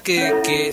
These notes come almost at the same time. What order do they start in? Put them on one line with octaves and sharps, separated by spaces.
C#4 C#5 E5 A4 E4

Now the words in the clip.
que, que,